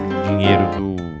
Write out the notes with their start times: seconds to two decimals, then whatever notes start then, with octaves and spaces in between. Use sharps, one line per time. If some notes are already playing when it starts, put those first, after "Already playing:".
Already playing: D3 G3
0.10 C4 C5
0.27 D#4 D#5
0.44 D3 G#3 C4 F4 F5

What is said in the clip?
dinheiro do,